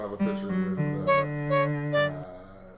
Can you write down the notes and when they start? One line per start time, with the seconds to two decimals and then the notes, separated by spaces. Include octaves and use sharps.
0.20 G3
0.49 F#3
0.78 D3
1.06 D3 C#5
1.50 C#5
1.93 D5